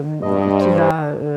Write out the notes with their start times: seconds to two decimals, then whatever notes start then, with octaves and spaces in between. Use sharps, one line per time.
0.22 G2 D#5
0.42 D#5
0.61 C5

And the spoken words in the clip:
qui va